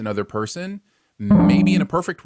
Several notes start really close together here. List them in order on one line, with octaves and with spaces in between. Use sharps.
G#3 F3 D4 G3